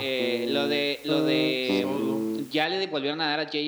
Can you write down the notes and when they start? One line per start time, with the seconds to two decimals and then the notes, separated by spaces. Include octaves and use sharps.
0.19 A#2
1.08 D#3
1.69 G2
1.83 G2
1.98 A2